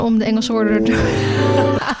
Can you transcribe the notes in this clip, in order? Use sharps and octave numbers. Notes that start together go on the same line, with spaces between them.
B3
A2
G#2 C3 A3
B2 C#4 A4 D5